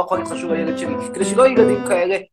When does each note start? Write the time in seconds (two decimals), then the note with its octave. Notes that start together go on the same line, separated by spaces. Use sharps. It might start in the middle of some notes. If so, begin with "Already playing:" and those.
0.14 A2 E4
0.31 C4
0.49 G3 C4
0.67 C4
0.85 A2 B3
1.20 G3
1.56 B2 B3
1.74 B3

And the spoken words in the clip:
יכול שהוא הילד שלי. כדי שלא יהיו ילדים כאלה,